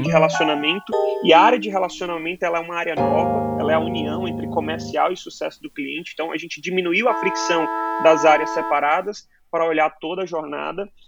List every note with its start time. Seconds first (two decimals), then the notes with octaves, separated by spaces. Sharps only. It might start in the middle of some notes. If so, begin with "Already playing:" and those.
0.05 E3 D5
0.33 F5 F#5 G#5 A5 C#6 F#6
0.92 G4 G#4 A#4 D#5 G5 A5
1.30 D#4
2.97 D#2 G#2 A#3 G#5
7.08 E4 A4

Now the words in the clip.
de relacionamento, e a área de relacionamento ela é uma área nova, ela é a união entre comercial e sucesso do cliente. Então a gente diminuiu a fricção das áreas separadas para olhar toda a jornada.